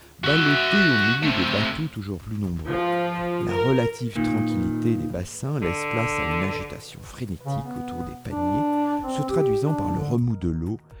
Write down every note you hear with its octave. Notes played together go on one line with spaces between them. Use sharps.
F#4 E5
A3 C4
F3
A#4
A#2 D#3
D3
C#3
B3
D4
C4
G4
D4
D3